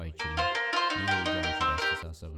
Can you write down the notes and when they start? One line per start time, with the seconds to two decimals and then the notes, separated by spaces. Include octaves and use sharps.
0.20 A#3
0.37 F4 C5
0.55 A#3
0.73 F4 C5
0.90 D#4
1.07 G4 A#4
1.26 D#4
1.43 G4 A#4
1.61 C4
1.78 G4 A#4